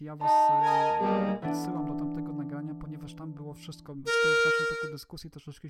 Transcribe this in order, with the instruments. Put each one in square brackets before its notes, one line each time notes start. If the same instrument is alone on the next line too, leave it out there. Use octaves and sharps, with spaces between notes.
[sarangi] D#4 [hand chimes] A5
[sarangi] A#4 [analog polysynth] D#5 G#5
[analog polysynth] B1 G3 A#3 [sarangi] G#3
[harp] E3 B3 D4
[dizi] A#4